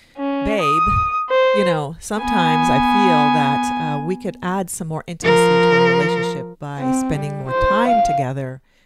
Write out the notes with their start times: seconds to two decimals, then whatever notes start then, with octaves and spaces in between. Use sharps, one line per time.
0.18 C#4
0.61 D#6
1.30 C5
2.17 B3 G#5
5.23 F3 A#4
6.78 C4
7.16 G3
7.49 C5
7.88 F5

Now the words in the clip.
Babe, you know, sometimes I feel that uh, we could add some more intimacy to our relationship by spending more time together,